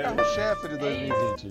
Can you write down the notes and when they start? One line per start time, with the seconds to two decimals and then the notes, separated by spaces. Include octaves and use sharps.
0.18 D5
1.10 C5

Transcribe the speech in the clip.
o carro-chefe de 2020.